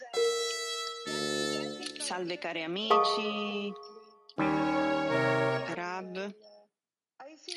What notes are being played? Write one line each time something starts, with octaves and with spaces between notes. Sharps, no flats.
A#4 E5 F#5
D2 A4
G#4 D#5 F5 A5 C#6 D#6
D#2 G3 C#4 C#5
C3 A#4